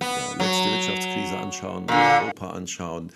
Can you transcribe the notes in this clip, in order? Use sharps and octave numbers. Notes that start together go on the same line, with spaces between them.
B3
F#3
A#2 D3